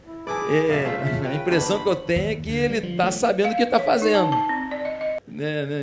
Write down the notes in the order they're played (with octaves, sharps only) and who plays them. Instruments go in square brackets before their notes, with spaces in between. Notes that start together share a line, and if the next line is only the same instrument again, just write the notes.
[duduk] E4
[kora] E3 E4 D5 [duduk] G#4 [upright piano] B4 A5 [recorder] D6
[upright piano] F#2 A3 [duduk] B2 [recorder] E5 [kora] F5
[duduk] C#3 [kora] A3 F4 [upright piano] A4 B6
[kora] B4 [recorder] G5
[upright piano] G1 D#2 [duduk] D4 [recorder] B5
[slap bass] D#2
D3
G3
F3
A3
[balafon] F5
C#5
D#4
A5
A5
C4
D5
D#5
D#5